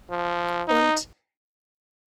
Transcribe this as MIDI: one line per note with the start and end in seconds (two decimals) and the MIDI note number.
0.10 0.63 53
0.68 0.96 63